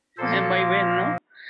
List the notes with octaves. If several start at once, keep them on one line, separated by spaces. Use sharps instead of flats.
A#2 F3 A#3 A4 C5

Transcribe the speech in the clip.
En Vaivén, ¿no?